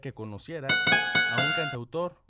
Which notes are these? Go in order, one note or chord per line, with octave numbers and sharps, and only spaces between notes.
F#5
F#5
G#5
F#5
F5